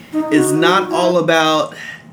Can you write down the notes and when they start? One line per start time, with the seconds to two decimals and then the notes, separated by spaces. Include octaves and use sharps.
0.13 D#4
0.34 F#4
0.62 F#4
0.90 E4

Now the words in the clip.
is not all about